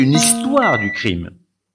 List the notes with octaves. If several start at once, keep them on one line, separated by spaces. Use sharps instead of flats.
A#3
B6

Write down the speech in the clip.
une histoire du crime.